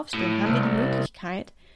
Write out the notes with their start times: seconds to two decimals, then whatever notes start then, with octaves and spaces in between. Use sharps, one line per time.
0.14 A2
0.46 C2